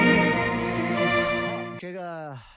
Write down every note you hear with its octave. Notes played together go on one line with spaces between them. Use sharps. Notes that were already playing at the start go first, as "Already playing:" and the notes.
Already playing: F3 G#3 B3 D#4 A#4
A#2 F3 A#3 F4
D5